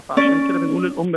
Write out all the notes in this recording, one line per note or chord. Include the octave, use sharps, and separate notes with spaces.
C#4 D5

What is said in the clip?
فعشان كده بنقول الأم